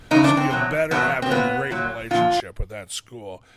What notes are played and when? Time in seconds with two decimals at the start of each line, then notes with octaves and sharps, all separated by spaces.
0.11 E2 C#3 F#3 D#4
0.24 D4
0.37 C4
0.51 E2 B2 F#3
0.91 E2 B2 F#3 B3
1.22 C4
1.30 A#2 F#3 B3
1.71 A#2 F#3
2.11 A#2 F3 F4